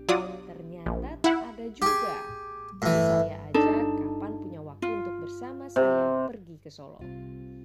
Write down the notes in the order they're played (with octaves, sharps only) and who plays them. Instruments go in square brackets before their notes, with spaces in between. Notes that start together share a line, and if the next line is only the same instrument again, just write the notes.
[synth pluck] F#3 F4 D5 D#6
A#1
E4 F#5
[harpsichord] G4 G#4
A2 E3
[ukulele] D4 D#4 A4
F4
[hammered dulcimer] C3